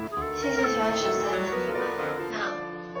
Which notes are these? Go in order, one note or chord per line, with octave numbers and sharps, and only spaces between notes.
G#4
D#3 A4
C4 A#4
A#4
C4 A4
D#3
F#3
F#3
B3 A#4
B3 A#4
F2